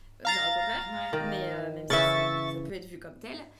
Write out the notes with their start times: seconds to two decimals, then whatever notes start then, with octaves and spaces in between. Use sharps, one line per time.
0.25 F5 A#5 A6
1.13 D#3
1.90 C#3 E3 E5 C#6 A6